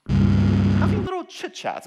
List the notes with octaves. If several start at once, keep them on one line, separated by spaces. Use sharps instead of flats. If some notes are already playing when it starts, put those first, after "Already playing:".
C#2 G2 A#2